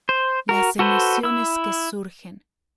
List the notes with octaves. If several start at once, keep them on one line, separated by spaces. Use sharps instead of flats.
C5
F#4 A#4
F#4 A4 B4 C5
E4 E6